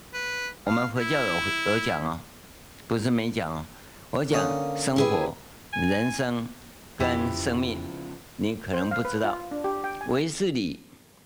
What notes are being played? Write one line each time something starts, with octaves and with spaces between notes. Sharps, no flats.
B4
F5
E4
D3 A#3 C#4 D#6
E4 G4 G#4 B4
G#5
F2 C#3 E3 F3 E4 G4
C5
F5
B4
F4
D4
G4
G5
G#5